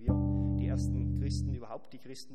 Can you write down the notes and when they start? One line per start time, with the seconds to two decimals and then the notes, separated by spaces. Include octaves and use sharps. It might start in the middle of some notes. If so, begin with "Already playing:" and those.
0.07 D#2 B2 G3 D4